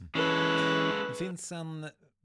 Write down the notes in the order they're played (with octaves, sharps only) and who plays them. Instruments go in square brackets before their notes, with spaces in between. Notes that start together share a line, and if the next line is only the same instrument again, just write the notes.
[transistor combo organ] E3 C#4 [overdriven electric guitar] G#3 A4 [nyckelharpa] B4